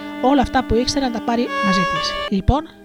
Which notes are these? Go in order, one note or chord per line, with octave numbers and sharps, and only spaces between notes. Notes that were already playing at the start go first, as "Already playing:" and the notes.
Already playing: D4
D4
C#5
D5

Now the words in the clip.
όλα αυτά που ήξερε να τα πάρει μαζί της. Λοιπόν,